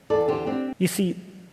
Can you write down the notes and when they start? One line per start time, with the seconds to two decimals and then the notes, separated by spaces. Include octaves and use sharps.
0.10 E2 A4 D5
0.28 D3 G4 C5
0.46 C4 D4 G4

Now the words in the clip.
You see,